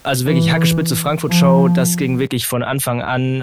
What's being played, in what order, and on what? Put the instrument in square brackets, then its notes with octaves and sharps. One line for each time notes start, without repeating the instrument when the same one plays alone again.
[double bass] E3
F3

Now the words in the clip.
Also wirklich Hackespitze Frankfurt Show. Das ging wirklich von Anfang an.